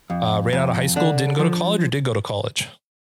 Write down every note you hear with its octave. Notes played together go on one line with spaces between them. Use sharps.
F2
F2
D3 D4
F3